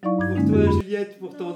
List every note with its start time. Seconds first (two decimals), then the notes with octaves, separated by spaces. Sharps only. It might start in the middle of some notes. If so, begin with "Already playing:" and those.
0.03 F#3 D#4 E4 D5 F5 C#6
0.18 G2 D6 G#6
0.36 D3 G#3 A#3 C#4 D#4
0.53 F2 F4 G4 G#4
0.67 B5